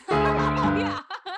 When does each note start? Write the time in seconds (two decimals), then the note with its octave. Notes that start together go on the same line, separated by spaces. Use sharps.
0.11 D2 G#4
0.37 D2
0.63 G2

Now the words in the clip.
oh,